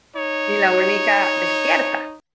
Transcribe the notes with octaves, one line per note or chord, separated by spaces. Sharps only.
D#4 C#5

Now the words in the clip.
ni la única despierta,